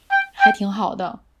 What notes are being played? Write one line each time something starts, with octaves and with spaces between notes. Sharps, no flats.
G5
G5